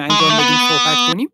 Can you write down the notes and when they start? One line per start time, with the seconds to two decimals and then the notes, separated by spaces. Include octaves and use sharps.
0.10 G#3
0.20 F#3
0.29 A3
0.39 B3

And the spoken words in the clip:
انجام بدیم صحبت کنیم.